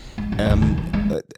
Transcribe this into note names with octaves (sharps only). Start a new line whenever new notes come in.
G#3
A1
D#2 D3
D#3
E3
G#3 A#3